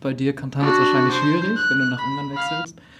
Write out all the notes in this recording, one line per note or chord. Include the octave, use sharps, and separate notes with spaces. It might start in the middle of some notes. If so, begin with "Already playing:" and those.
D4 F#4
C5
F#6
B5
F5 B5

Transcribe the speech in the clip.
Bei dir Kantan wird es wahrscheinlich schwierig, wenn du nach Ungarn wechselst.